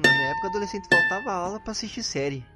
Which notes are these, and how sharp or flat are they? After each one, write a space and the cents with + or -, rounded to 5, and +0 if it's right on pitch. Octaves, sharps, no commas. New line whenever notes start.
A5 +45
A5 +10